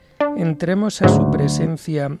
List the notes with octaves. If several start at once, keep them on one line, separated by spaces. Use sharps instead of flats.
D4
D2 G#2 C#3 F#3